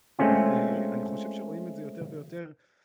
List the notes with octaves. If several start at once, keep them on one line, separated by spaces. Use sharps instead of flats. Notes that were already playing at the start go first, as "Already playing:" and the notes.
G#3 A3 C4 C#4 F4